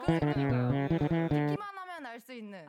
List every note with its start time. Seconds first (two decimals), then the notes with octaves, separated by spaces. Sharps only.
0.08 E3
0.22 D3
0.36 C#3
0.49 B2
0.70 C#3
0.90 E3
1.01 D3
1.11 E3
1.31 D3